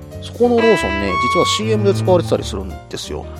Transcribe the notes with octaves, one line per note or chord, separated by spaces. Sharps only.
E4
C#6
A2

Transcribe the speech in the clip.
そこのローソンね、実は CM で使われてたりするんですよ。